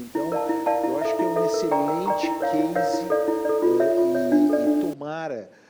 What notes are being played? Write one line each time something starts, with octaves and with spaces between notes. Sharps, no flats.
E4
A#4 D5 F5 A5
E4
A#4 D5 F5 A5
E4
A4 E5
E4
A4 E5
A#4
D5 G5 A#5 C#6
A#4
D5 G5 A#5 C#6
E4
A#4 C#5 F5
E4
A#4 C#5 F5
E4
A4 D5
E4
A4 D5
F4
C#5 E5
F4
C#5 E5
D4
A4 D5
D4